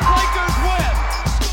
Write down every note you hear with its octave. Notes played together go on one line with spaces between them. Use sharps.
C6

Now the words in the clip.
Lakers win.